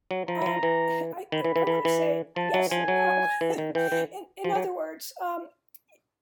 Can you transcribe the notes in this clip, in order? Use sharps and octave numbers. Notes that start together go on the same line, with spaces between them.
F#3
F3 A#5
F#3
F3
E3
D#3 B5
E3
E3
E3
E3
F3 A5
F#3
F3 G#5
F#3
E3
D#3
E3 G5
E3
F3
F#3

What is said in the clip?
um, I, I want to say yes and no. in, in other words, um,